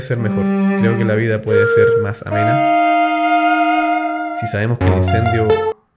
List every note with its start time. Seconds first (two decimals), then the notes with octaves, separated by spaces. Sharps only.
0.18 G3
1.48 A#4
2.31 D#4 F5
4.81 F#2
5.08 F5
5.26 F5
5.50 A4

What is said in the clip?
ser mejor. creo que la vida puede ser más amena si sabemos que el incendio